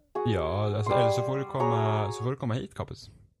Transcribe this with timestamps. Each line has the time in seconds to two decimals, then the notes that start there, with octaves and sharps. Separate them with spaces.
0.15 F#4 G#4
0.86 G3 C6
1.60 F#4 G#4 C#5 A#5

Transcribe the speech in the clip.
Ja, alltså, eller så får du komma, så får du komma hit Kapus.